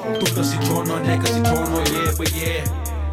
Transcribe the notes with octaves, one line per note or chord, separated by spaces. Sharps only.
A3
G7
C#3
F2
C4
F4
A#3
F5
E2
D2
E6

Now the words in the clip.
tuga si chono ne si chono yeah but yeah